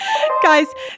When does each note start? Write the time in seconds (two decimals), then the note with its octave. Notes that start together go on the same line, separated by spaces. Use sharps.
0.01 G5
0.08 A5
0.15 D5
0.22 D#5
0.30 C5